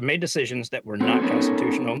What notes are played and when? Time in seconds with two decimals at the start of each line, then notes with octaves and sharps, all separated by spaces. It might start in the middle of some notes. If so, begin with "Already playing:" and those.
1.01 B3 C4 F#4 A4 C5 C#5
1.21 B3 C#4 D#4 A4 A#4 C#5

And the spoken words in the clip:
made decisions that were not constitutional,